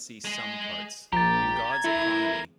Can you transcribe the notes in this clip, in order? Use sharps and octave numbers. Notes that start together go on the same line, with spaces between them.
G#3 G#4
A#1 G4 A#5 A6
G#6
A3 E4 A#4